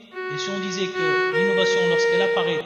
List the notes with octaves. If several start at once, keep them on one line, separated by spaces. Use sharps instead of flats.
F#4
F#4
A#4